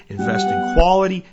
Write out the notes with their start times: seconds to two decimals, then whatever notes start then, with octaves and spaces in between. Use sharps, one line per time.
0.19 G3 F#5
0.46 B3